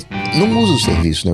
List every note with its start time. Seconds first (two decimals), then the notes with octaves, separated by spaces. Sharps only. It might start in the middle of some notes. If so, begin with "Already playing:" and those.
0.11 G2 A#2 F#3 G4
0.52 G#2 C3 A#5
0.83 D#2 G3 A#3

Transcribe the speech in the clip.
não usa o serviço, né?